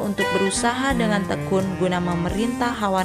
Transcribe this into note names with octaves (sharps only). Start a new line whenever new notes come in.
B4
B3
F3
D3
D#3
D#3
C4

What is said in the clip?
untuk berusaha dengan tekun guna memerintah hawa